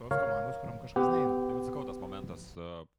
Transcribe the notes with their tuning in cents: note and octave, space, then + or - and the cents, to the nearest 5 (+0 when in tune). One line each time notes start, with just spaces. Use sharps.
A#4 +0 C#5 +0 F5 +0
B3 +35 G4 -10 F#5 +0